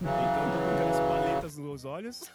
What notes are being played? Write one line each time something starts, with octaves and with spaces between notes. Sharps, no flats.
C#3 E3 F#3